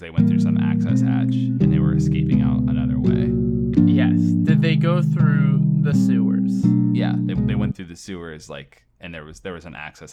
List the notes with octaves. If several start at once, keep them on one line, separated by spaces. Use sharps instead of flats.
A2 E3 G3 A#3
B2 G#3 C4
D2 C3 D#3 G3
C#2 B2 G#3 B3
C2 A#2 F#3
G#2 F3 A#3 D4
C3 D#3 G#3
C3 D#3 G3
A#2 G3 C4
B2 F#3 A3 D4
C#2 B2 G#3